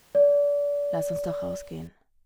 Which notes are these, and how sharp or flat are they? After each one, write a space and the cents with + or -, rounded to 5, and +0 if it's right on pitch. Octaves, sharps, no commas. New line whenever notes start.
D5 -30